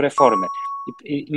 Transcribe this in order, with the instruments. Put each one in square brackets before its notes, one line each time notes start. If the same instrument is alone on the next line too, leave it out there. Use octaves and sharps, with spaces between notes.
[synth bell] C#6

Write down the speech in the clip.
reformy. I, I,